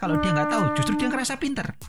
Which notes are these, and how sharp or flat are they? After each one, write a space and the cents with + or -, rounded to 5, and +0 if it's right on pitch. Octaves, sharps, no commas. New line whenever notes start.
D4 +30